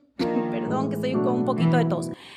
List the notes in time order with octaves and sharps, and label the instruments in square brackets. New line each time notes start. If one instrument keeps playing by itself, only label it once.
[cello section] D#3 [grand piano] F3 A#3 D4
[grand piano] A2 E3 G#3
B2 F#3 A3 D4 F#4
[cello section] E3 [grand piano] F#3 B3 E4